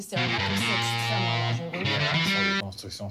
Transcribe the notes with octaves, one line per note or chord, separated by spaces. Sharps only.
B2
A#2
G2
G2
A#2
C#3
D3
E3
G3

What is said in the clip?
c'est un raccourci extrêmement dangereux. Les races sont des constructions